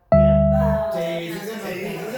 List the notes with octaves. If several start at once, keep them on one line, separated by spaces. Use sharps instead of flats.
D2 D3 G3 E5